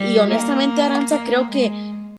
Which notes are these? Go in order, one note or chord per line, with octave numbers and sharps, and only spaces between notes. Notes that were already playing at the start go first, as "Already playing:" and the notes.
Already playing: G3
A#3
A#3
G#3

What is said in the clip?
Y honestamente, Aranza, creo que,